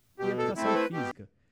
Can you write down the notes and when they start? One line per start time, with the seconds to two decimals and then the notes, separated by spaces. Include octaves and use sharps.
0.19 B2 G4
0.38 A4
0.56 A3 C4 E4
0.66 A4
0.75 B4
0.93 B2 G4